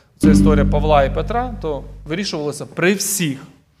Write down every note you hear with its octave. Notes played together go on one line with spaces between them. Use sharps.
G1 G#2 G3 D4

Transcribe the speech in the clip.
це історія Павла і Петра, то вирішувалося при всіх.